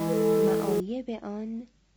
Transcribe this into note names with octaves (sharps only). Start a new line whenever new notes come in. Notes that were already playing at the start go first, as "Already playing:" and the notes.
Already playing: E3 G#3
B4
A4
G#4